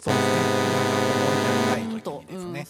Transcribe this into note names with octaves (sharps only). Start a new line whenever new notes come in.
G#2 C3 B3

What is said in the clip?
そうですね、うん。なんか思い出したい時にですね。